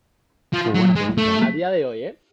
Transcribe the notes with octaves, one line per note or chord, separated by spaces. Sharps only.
F3
F#3
G#3
A3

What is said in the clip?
Qué buena pregunta, ¿eh? A día de hoy, ¿eh?